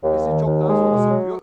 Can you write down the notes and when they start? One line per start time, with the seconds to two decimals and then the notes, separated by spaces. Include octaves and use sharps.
0.03 D#2
0.24 D#3
0.45 D#2
0.67 G#3
0.89 B2
1.10 F#3